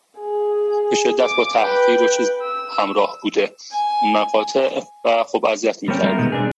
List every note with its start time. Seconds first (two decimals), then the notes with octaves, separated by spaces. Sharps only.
0.19 G#4
1.21 D6
1.59 B4 G5
2.42 E6
3.71 G#5
5.88 G3 A#3 C4 C#4 F#4 G4
6.03 G3 A3 F4 A#4
6.18 B2 D#3 G#3 B3
6.32 C4 D4 G#4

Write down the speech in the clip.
به شدت با تحقیر و چیز همراه بوده اون مقاطع و خب اذیت می‌کردن.